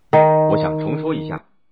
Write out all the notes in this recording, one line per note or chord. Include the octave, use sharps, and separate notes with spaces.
D#3